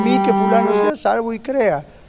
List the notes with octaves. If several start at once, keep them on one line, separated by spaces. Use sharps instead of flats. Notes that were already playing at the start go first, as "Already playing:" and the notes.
Already playing: G3
G#3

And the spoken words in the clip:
mí que fulano sea salvo y crea.